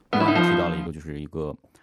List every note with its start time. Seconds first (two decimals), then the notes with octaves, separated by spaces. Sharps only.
0.13 B3
0.20 E4
0.28 D#4
0.35 F3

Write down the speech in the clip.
另外还提到了一个就是一个